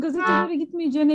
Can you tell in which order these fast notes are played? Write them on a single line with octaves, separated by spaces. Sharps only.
F#4 A4 G3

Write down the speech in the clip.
gazetelere gitmeyeceğine